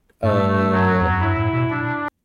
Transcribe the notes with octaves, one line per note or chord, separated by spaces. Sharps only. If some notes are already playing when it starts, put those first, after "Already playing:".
G2 A3
A2
G2
F#3
E2
F#2
G2 E4
A2
B2
D4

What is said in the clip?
เอ่อ